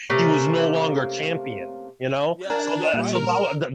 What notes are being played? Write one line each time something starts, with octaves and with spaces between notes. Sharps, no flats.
C3 A3 A#3 C#4
D4 A#4 G#5 A5
A#2 G3
A#4